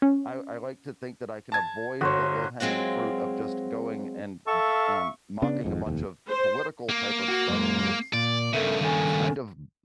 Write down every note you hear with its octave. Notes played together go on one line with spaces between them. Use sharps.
C#4
A5 G#6
G1 F#4 C5 C#5
F#3 G#3 C4 F4 F#4
A4 E5 F5 C#6
C#3 B3 D4
G#1 F2 G#2
F1 D#2
C5
A#3
F#4
F#2 G#3
A#2 D5
G2 C#3 A4 A#4 E5
D#3 A4 G#5